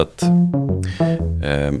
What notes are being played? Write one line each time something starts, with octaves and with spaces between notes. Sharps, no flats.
F3
C#3
F#2
E3
E2